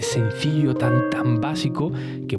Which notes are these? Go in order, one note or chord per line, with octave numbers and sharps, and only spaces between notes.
A#4
C3 C5
D#4
C5
D#4 C#5
D#4
F3
C3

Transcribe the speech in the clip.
sencillo, tan, tan básico, que